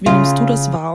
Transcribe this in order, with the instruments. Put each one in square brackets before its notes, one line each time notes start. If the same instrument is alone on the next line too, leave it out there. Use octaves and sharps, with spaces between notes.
[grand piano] C#3 [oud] F4